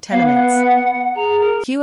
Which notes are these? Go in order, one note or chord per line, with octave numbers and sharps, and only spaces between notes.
B3 F5
F#5
G#4 A#5
A#4